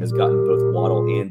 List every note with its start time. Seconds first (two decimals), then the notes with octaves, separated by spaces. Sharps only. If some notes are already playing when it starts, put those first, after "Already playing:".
Already playing: A#2 G3
0.12 G4 A#4
0.44 A#2 G3
0.75 F4 G#4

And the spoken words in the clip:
has gotten both Waddle and